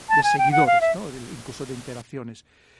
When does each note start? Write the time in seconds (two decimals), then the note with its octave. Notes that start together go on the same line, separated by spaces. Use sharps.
0.09 A5
0.23 G#5
0.38 G5
0.52 F#5
0.67 F5
0.81 E5